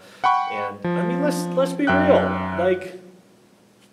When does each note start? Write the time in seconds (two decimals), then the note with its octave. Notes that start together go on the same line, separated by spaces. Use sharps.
0.24 F#5 G5 B5 C#6
0.84 F3
1.87 F#2 E5 G5 F#6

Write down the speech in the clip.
And, I mean, let's, let's be real, like,